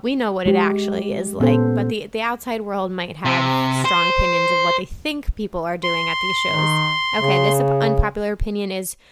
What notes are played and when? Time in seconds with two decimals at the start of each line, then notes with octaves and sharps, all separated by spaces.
0.46 G#3 G4
1.40 A#2 B3 C#4 A4 C5
3.25 C3
3.85 C5
5.83 C6
6.47 D#3
7.20 C#3